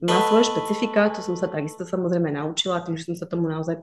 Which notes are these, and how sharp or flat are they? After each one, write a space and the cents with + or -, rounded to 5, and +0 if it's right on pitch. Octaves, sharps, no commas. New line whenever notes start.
A3 +0 B4 +0 D#5 +0